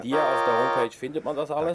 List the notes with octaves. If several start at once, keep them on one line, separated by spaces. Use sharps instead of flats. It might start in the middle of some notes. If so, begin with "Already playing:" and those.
F4 A#4 C#5 D#5 G5 D6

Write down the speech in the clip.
dir auf der Homepage findet man das alles.